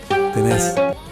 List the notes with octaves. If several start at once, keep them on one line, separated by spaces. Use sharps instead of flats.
G4
F3
C#4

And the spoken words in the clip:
tenés